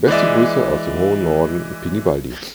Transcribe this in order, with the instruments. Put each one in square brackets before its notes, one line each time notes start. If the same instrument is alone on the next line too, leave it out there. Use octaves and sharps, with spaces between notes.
[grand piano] E3 G#3 D5 E5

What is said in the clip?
Beste Grüße aus dem hohen Norden, Pinibaldi.